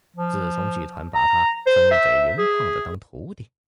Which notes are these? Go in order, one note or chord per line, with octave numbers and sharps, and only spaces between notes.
F3
A#5
C5
E5
G#4